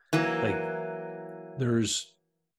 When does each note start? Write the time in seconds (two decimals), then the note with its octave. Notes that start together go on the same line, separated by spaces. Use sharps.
0.13 E3 F#3 A#3